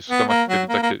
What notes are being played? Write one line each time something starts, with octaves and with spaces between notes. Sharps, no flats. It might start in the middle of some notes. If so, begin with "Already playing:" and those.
B3
A#3
F#3
A#3
A#3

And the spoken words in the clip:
sú tam ako keby také,